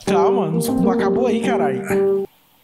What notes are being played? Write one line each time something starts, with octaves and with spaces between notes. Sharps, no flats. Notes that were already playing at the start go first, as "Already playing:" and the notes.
G3
A#3
C4
A#3
G3
A#3
A#3
G3
G3